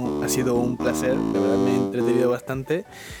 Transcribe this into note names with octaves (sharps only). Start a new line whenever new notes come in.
D2
A1
D#2
A1
G2
A#2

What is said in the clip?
ha sido un placer, la verdad me he entretenido bastante.